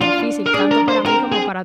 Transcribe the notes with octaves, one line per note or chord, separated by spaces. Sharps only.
D4 F4
A#4
D4 G#4
A#4
C5
C4 A#4
G#4